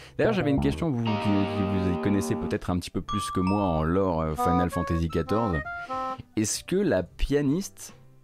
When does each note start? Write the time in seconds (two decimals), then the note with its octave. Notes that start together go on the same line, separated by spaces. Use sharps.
0.24 B2
0.40 A#2
0.57 C#2
0.72 D#2
1.07 A#3 G4 D#5 A#5
3.09 D6
3.47 A#5
4.38 B3
4.72 C#5
5.10 E6
5.27 C4
5.53 D#5
5.65 F5
5.89 C4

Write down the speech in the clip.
D'ailleurs, j'avais une question, vous qui, vous y connaissez peut-être un petit peu plus que moi en lore euh, Final Fantasy XIV. Est-ce que la pianiste